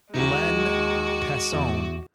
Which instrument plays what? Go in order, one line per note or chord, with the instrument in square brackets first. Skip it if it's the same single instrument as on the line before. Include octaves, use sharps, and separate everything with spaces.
[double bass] D#2 D#3 [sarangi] G#3 [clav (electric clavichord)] D#4 E4 [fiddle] F#4 D6
[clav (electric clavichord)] E2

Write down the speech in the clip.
Len Passon.